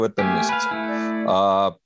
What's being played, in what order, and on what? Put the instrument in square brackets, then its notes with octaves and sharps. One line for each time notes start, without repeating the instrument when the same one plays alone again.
[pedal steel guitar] A3 A#3 G4 [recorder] G#5
[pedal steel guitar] B4 F5
A3 E4
[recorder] D5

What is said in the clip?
в этом месяце. А